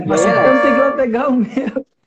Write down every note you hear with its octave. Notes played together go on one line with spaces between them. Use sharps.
A#3 C#5 D5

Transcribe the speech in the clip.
Mas então tem que ir lá pegar o meu.